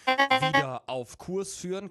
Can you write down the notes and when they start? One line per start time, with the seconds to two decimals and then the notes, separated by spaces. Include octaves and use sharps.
0.07 C4
0.18 C#4
0.31 C4
0.42 C4
0.54 C#4